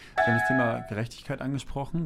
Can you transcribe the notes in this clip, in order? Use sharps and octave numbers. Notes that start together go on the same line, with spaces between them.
E5 F#5 G#5 A6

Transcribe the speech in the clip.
Sie haben das Thema Gerechtigkeit angesprochen.